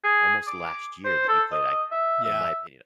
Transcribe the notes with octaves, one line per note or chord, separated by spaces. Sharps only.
G#4
D6
C5
A4
D#5
E5
E5